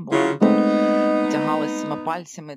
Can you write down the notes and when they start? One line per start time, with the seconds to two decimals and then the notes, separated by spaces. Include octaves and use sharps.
0.12 C#3 F#3 E4 F4
0.42 G#3 A3 B3 C4 D#4